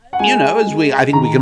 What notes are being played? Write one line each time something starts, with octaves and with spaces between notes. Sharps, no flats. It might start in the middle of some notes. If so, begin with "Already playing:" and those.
F#5
G#3 G#5
G#3
D#3 A#5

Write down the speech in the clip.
you know, as we I think we can